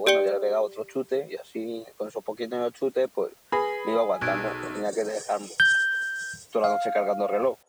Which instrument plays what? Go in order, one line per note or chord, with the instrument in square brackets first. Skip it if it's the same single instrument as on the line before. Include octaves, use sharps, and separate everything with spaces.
[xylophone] G4 D5 G5 C#7 G7
[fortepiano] G#4 [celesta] B4 A#6 [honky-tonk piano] B5
[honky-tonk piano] B1 [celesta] F#6 G#6 D7
[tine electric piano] G6
F5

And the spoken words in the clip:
bueno, ya le pegaba otro chute y así con esos poquitos chutes, pues me iba aguantando, no tenía que dejar toda la noche cargando el reloj.